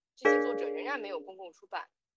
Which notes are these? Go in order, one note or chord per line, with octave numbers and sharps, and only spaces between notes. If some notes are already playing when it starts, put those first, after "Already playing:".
D4 G#4 A#4 C#5 D5 F5